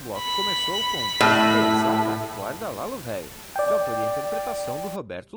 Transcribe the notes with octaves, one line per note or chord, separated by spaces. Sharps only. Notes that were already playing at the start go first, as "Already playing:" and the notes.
B5
A2
D5 G5